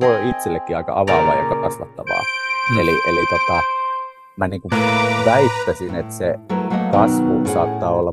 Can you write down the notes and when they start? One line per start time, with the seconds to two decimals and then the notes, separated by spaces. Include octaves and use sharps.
0.01 C4 G#4 D#5
1.07 A#2 C#3 A#4 D5 G5 A#5
2.07 C5 G6 D7
4.72 A2 E3 A3 A#3 B4 A#5 D6
5.89 A2
6.49 F#3 A3 E4 A#4 B4
6.70 F#3 A3 A#3 C#5 D#5
6.93 B2 D#3 F#3 B3
7.45 A2 C#4 G#4 F#5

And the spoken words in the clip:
voi olla itsellekin aika avaavaa ja kasvattavaa. Hmm. Eli, eli tota, mä niin kuin väittäisin, että se kasvu saattaa olla